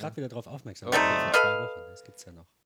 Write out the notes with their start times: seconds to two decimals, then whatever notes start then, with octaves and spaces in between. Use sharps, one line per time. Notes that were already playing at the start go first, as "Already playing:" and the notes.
0.92 G3 A3 C4 D#4
1.34 A4 B4 D#5 F5